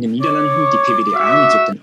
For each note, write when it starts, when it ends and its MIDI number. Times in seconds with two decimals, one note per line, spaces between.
0.21 1.01 73
0.21 1.54 86
1.15 1.67 66
1.15 1.67 76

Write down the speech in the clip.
den Niederlanden die PWDA mit Jupp den